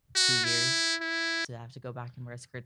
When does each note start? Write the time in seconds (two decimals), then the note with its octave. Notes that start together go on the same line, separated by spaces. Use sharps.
0.15 F#4
0.44 E4
1.02 E4